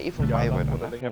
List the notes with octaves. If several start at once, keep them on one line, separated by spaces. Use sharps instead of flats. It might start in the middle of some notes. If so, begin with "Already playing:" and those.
B1 D3 A3